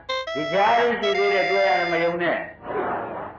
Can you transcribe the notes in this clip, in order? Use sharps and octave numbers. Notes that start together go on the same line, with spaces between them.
C5
E5
E5
F5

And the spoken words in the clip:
ဒီကြားရရှိသေးတဲ့တွေ့ရတယ်မယုံနဲ့